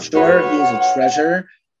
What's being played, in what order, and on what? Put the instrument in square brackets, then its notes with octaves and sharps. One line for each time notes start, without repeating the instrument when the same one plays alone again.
[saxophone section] D2 F4 C#5 [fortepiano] F#4 G#4 B4 [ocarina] F#5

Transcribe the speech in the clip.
sure he is a treasure.